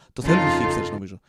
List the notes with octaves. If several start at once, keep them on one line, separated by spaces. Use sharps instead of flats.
F2 C#3 D#4 F4 A4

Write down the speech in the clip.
Το θέλουν οι hipsters νομίζω.